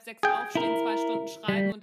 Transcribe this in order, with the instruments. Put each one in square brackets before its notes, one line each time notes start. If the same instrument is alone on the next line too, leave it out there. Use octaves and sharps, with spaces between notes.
[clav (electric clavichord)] G#4 G5
[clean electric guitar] E4 A#4
G3